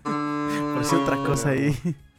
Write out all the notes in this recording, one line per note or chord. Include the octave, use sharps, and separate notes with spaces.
D3
C#3